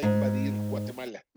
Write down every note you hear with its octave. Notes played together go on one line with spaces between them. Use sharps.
G#2